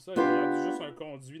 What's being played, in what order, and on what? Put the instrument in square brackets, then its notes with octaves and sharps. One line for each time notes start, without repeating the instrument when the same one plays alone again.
[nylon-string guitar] B3 D4 F4 G4 B4